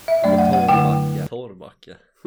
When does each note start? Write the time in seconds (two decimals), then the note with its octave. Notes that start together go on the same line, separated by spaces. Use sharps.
0.08 E5
0.23 F#2 F#3 A3 D4 D5
0.38 F#5
0.53 F#5
0.69 D3 A3 E4 G5